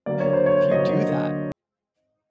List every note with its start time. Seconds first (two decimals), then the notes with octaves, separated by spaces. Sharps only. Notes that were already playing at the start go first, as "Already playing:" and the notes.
0.06 D3 F#3 A#3 D5
0.20 C#5
0.33 C5
0.46 C#5
0.70 D3 F#3 A#3 D#5